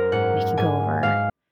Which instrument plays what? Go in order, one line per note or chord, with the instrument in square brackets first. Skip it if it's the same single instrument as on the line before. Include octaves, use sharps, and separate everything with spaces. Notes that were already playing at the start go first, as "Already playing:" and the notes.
Already playing: [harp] F#2 A#4 C5
G#2 F#5
G#2 G#5
G#2 F5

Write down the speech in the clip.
we can go over